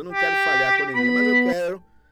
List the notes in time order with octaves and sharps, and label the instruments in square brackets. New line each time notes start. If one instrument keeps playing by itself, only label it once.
[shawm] G4
[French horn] B3 [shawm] B5